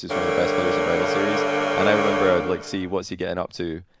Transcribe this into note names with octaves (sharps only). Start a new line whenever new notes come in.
G2 D3 A3 A#3 C#5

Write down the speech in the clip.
He was one of the best players in rival series, and I remember I'd like see what's he getting up to